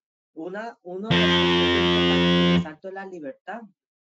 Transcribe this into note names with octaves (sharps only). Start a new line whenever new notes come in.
F2 F3